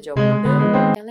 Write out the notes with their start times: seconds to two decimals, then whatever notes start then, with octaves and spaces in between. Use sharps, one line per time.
0.16 C3 G#3
0.30 G#3
0.45 D3 B3
0.59 G#3
0.64 F3
0.73 D#3 C4